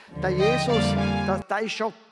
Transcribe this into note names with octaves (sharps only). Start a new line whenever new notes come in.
D#2 D3 F3
D#5 G5
F2 D3 G3 A#3 D5 F5
F5 G#5